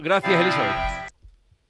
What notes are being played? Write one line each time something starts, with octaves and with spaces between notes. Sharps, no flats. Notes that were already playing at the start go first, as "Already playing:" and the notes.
C3 F3 C4 E4 D5 F5
E5 G5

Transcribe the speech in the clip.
Gracias, Elizabeth.